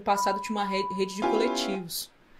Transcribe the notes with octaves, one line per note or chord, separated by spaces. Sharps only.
B5
B3 C#4 E4 F4 G4 G#5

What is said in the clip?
passado tinha uma rede, rede de coletivos.